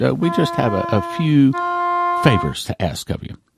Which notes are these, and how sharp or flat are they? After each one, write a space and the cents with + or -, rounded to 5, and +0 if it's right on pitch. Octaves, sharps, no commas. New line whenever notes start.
F4 -40
F4 +10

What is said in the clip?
Uh, we just have a, a few favors to ask of you.